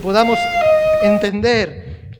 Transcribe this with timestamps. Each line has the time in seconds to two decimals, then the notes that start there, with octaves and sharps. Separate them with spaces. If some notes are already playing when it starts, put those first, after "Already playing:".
0.20 F5
0.61 D#5